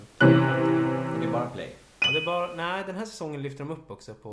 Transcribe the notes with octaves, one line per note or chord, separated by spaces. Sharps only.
C3 E3 C#4 F#6
D#7 F#7